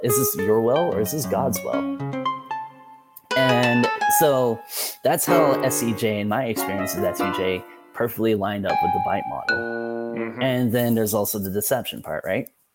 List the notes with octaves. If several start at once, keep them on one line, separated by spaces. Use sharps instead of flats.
G#4
A4
G5
F#2
D#5
F#2
C#5
C#4
C#3
C4
C6
A5
B4
G#4
A5
A4
G#5
D3 F#4 G#4 A#4 C5 C#5
C#4 F#4 F5 A#5
D#5 E5
F4
D4 F4 B4 F5 D6 E6
B5
G5 G#5
A#2 F#6